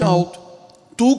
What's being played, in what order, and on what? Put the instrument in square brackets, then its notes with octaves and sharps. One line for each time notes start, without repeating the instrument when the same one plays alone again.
[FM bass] E3